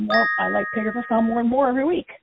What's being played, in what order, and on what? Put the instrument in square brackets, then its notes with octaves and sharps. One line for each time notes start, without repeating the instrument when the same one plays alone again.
[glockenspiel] D#6 G#6 A#6